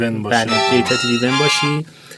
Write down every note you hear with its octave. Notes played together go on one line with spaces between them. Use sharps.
G4 E5 A5 D6 E6
E6 F6 A#6
G#5 C6 D6 F6